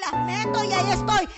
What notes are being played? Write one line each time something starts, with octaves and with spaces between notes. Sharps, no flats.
B2 A5
G#3 C#4 B5
B2 D6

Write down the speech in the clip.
las meto y ahí estoy